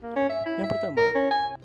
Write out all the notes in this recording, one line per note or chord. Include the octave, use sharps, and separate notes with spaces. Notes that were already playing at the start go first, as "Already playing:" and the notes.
A#3
C#4
E5
E4
E5
A#4
C#4
G#5